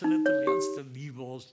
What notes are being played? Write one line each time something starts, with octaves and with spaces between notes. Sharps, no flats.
D#4
C#5
G4